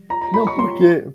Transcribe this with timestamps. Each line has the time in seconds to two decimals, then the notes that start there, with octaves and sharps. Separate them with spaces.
0.09 F4 A#5
0.21 A#5
0.34 C#5 B5
0.47 C#6
0.59 F4 C6